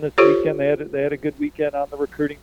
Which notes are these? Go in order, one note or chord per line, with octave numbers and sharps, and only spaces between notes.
F4 G4 A4 C5 C#5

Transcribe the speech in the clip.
this weekend. They had they had a good weekend on the recruiting